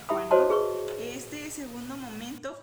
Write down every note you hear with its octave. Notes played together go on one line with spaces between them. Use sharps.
E4 G4 E5 B5 D#6
F#4 C5 C#5 D#5 A5 C6
G#4 B4 C#6